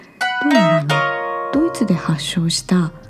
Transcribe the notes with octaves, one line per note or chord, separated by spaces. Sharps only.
F#5 B5
D#4 E5
F4 A#4 C#5 D#5